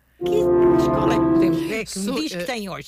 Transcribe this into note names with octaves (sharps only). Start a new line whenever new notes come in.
D2 C3 F3 F4
E4
E4